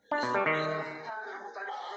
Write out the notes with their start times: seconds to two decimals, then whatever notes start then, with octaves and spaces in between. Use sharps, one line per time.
0.11 D4
0.23 B2
0.35 G3
0.46 D#3